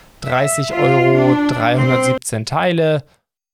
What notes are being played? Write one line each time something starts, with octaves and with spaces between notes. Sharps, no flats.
E5
F4
D4
C4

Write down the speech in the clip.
30 Euro, 317 Teile.